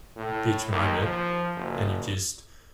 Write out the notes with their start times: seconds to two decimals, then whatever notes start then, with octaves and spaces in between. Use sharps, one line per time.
0.16 A2
0.72 D#2
1.02 F3
1.56 F#1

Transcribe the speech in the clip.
bitch moment and you've just